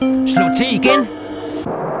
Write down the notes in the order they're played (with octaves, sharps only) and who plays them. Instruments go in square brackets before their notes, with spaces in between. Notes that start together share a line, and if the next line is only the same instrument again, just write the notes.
[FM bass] C4
[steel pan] F5
G4 D5